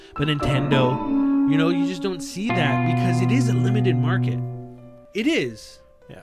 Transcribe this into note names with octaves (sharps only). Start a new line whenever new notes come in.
E6
B1 F#3 D4 F4 D5 E6
G#2 A3 D#4 A5 B5 D#7
C#4
B2 F4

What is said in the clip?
but Nintendo. You know, you just don't see that because it is a limited market. It is.